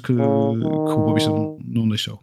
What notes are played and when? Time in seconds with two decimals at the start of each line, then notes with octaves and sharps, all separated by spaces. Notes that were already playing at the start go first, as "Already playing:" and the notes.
0.19 C#3
0.62 D#3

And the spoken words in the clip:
que, que o Bobista não, não deixou.